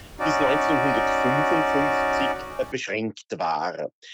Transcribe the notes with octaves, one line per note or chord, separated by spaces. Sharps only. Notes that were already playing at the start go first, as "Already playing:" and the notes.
C#4 D#4 F#4 D5